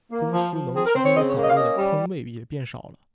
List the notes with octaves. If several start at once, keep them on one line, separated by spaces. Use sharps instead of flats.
A#3
F3
F3
C4 G#4
A#4
C4 C5
C#5
C#3 D#5
C#5
A#3
D#5
F5
C#4 D#5
G3